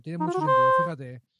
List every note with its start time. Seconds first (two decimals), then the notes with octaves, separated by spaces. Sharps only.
0.20 D#4
0.27 F4
0.34 F#4
0.40 D#4
0.47 C5